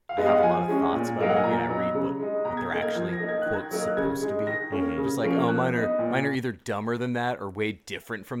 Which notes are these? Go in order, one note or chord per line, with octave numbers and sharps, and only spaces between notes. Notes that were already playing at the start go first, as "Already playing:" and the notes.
F5
G#3 B3 D#4
F5
F#5
F3 G#5
G#3 C#4
A#2
F#3 A#3 D#4 F5
F#5
G#5
A#2 A#5
F#3 B3 D#4
C#3
G#3 D#4
B2 A#5
G#6
A#3 D#4 G#6
G#6
F3 G#6
A#6
A#3 D#4
G#6
D#3 F#6
G#6
F#3 A#3 D#4
F#6
C#3 G#6
G#3 D#4
D#3 A#6
A#3 C#4
C#3
F3 A#3 C#4
F3 F#6
B3 D#4
A#2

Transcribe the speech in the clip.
I have a lot of thoughts about a movie and I read what what they're actually quote supposed to be, just like oh mine are mine are either dumber than that or way different from